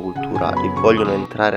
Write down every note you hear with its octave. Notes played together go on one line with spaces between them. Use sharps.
C#3 F#5
G#5
F#3 B3
B5
C#3 C#6
D#6
B3